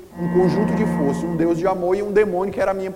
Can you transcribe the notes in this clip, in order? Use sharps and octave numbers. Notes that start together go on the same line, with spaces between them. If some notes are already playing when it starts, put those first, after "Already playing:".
D#2 F3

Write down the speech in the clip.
um conjunto de forças, um Deus de amor e um demônio que era a minha